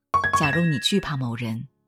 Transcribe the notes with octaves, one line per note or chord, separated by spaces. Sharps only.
C#6
G#6
C#6
E7
A#6